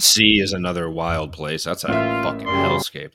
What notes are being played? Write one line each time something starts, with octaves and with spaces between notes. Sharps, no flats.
A1 A#3 F4 E5
F#2 C#3 G3 C#4 D5 C6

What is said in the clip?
Sea is another wild place. That's a fucking hellscape,